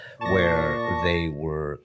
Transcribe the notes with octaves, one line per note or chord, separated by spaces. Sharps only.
A#2 D5 A5 C#6 A#6